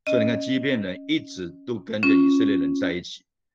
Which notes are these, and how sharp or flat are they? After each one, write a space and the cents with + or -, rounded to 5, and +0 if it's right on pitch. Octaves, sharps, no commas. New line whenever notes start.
C#4 +5 D#5 -10
C#4 +0 F4 +0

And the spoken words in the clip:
所以你看，畸变人一直都跟着以色列人在一起。